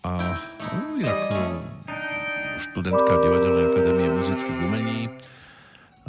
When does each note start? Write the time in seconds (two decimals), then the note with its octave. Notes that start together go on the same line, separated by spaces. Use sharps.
0.19 E4 G5 A#5
0.60 A3 D#4 E4
1.04 G3 G#4 D#5 C6 D#6
1.31 A3 C#4
1.88 D4 D#4 D#5 G5
2.91 C3 A#4 D5 B5 D6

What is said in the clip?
a inak študentka Divadelnej akadémie muzických umení.